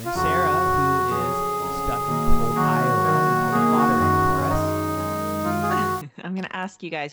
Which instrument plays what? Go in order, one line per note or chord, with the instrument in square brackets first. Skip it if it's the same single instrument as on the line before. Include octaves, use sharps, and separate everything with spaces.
[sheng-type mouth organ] F4
[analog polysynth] F2 C#3 F#3 [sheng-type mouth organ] F#4
[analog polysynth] F2 C#3 F#3
[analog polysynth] F2 C#3 F#3 [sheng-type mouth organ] G#4
[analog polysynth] F2 C#3 F#3
D#3 F#3 A#3
[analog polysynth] D#3 F#3 A#3 [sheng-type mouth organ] F#4
[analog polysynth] D#3 F#3 A#3
[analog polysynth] D#3 F#3 A#3 [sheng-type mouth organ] G#4
[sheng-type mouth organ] F#4
[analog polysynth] F#2 D#3 G#3
[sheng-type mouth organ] C#4
[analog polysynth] F#2 D#3 G#3 [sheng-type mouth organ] D#4
[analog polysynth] F#2 D#3 G#3
[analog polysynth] F#2 D#3 G#3 [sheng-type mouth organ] F4
[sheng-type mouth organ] G#4
F#4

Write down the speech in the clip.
And Sarah, who is stuck in cold Iowa, is going to moderate for us. I'm going to ask you guys.